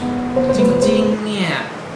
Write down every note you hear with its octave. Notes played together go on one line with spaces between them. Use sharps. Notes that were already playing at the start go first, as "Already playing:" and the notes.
Already playing: G#2 B3
B3 C5
C5
B4
G#3 C5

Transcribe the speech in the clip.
จริงๆเนี่ย